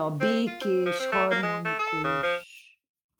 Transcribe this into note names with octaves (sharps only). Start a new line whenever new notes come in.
C4
F4
C4
F3
C4
A3
A#3
G#3
A3
A4
C#3
F3